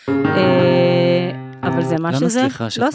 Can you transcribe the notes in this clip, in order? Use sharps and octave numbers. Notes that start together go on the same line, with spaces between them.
C#3
D#3
C3
C3
C3